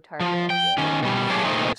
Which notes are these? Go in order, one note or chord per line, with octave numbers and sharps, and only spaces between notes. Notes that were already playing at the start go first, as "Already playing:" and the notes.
F3
G5
D#3 C#4
B2 G3
F#3 A3 A#3 D4 G4 G#4
A#2 D#3 F3 A3 C4 D#4